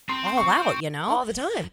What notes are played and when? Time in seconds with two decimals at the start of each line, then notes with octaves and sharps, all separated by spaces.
0.09 C4 C6
0.27 C6
0.38 C#6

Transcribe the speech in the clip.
all out. You know, all the time.